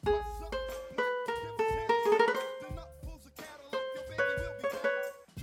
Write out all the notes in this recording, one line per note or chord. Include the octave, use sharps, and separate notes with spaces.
G#4
C5
B4
A#4
A4
A#4
G#4
A4
A#4
B4
C5
C5
B4 C#5
C#5
C5
B4 C#5